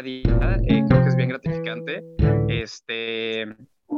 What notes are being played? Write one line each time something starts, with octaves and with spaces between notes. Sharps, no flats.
E1 A1 A#2
C#3 A3 C#4
C3 F3 C4
E3
C#2 A2 D3 E3